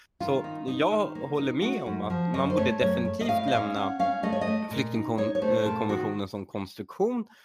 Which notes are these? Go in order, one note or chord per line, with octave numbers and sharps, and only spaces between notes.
D#3 F4
D#4
D#4
D#3
A#3
D#4
A3 F#4
F#2
F3
F#2 D#5
C5
A3 C#5
F#2 C#5
A3
D#5
A2 F5
D#5
C#4 F5
C#4 F#5
C#4 F5
A3 D#5
C#5
D#5
A3
A#2
D#4
D#4 C#5
C#5
A3 C5
A#2 A4
D#3 F#4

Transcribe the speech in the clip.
Så jag håller med om att man borde definitivt lämna flyktingkonventionen som konstruktion